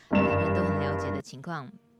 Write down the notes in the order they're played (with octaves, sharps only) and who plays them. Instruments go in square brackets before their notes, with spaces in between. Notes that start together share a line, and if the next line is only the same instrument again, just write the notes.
[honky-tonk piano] F#1 G2 E7